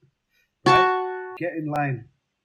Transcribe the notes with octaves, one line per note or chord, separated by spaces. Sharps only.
F#4 A5 C#6